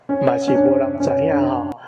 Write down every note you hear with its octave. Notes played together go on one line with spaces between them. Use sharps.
C#4
C#4
D4
C#4
D4